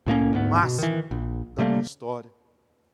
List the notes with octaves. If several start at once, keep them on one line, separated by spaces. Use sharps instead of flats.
C2 A2 A#3 C#4
D2 G#2 B3
B2
D#3 E3
A#1
C3 G3 A3 A#3